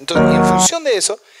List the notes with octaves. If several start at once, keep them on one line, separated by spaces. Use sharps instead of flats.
D#2 D#3 F#3 A#3 D#4 A#4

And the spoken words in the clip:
Entonces, en función de eso,